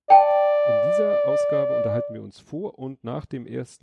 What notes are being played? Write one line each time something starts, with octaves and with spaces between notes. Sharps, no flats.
D5 G5 A5